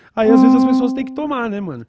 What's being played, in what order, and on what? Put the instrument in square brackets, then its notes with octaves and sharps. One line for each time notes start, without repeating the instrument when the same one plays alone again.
[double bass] C4